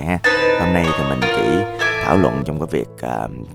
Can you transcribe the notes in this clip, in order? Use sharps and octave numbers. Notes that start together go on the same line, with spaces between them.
C4 D#4 B4 A5
C#5 D#5
F4 A#4
A4 E5 G#5 D6